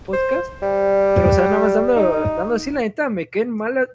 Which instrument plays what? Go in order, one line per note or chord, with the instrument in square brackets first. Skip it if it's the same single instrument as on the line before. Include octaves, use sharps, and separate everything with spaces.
[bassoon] C5
G3
D#4